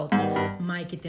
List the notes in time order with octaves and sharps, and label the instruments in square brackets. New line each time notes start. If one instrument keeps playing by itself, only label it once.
[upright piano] G#2 [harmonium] D#3 G3 B3
[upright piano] G2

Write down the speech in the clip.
от майките